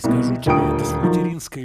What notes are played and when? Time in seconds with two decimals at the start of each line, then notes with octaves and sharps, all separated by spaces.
0.04 C2 B2
0.46 D#1 D2 F4 G5 D#6 D7
1.03 D#3 F3 F#3